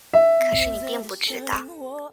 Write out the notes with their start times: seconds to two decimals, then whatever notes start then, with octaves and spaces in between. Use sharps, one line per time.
0.13 E5